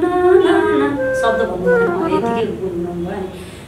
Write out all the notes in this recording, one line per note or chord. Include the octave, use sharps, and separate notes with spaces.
F4
F#4
G4
G#4
C5
B4
A#4
F4
E4
D#4
A#3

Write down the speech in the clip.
ना ना शब्द भन्नु भएन उहाँले यत्तिकै गुनगुनाउनु भयो अनि